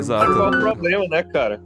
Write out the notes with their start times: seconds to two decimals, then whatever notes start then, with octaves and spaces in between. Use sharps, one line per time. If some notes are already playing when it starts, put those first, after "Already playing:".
0.21 E6
0.26 F#3 D6
0.44 C4
0.53 F#6